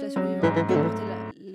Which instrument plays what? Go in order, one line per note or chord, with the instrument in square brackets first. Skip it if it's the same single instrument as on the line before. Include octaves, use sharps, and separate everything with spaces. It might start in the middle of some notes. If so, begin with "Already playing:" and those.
Already playing: [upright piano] C#4
F#3
[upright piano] G#2 [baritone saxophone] E3
[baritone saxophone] E3
[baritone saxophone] F#3 [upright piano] A3
[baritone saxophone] D3
E3